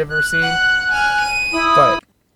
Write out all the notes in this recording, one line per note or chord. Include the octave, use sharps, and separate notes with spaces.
F#6
F#5
G#5 F6
D#7
E4 B5 D#6